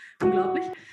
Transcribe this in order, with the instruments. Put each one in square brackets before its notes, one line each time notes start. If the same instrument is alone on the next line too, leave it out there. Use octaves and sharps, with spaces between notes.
[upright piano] F#4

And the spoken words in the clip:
Unglaublich.